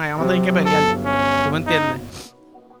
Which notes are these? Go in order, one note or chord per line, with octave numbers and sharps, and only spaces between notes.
C3 F#3
G1 A4
C#4
D#4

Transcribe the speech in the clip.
Ahí vamos a tener que pelear. ¿Tú me entiendes?